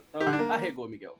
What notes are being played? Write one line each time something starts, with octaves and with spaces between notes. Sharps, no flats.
G4
D3
D4
A#3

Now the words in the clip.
Então, arregou, Miguel.